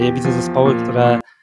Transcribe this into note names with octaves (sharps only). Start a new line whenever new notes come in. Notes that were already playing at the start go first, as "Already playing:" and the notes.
Already playing: E2 E3 G4
F3
A#2
A#2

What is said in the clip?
Ja widzę zespoły, które